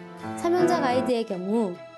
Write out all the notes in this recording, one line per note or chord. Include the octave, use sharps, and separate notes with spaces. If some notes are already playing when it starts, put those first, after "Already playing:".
Already playing: F3
A2
F3 B3 E4
A2